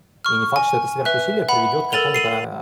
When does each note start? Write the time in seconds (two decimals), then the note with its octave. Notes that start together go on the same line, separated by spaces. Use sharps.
0.25 C#6 F6
0.56 G#5
1.05 B4 E5 F#6
1.49 F#5 B5
1.92 A4 A#4 A6 D#7 F7 G7
2.14 C7 D#7 F#7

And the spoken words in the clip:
И не факт, что это сверхусилие приведет к какому-то